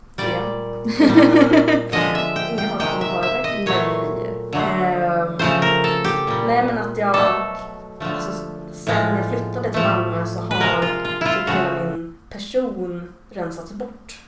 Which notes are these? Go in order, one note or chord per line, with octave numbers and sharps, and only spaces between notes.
A#2 G3 D5
A#2 G3
D3 F3 G#3 D#5
E5
G5
G5
C3 D#3 G#3 G5
E5
E5
D#5
A#2 F#3 A3 C#5
D3 F#3 A3
C#3 F3 A3 C5
A#4
A4
G4
A#2 G3
B2 F#3 A3 A4
D3 F3 A3
A2 F3 G#3
A2 F3 A3
B4
C3 F3 G#3 A#4
F4
F4
E4 F4
C#3 F3 A3 F#4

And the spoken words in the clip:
TM. Inga hatkommentarer tack. Nej. Ehm, nej men att jag, alltså sen jag flyttade till Malmö så har typ hela min person rensats bort.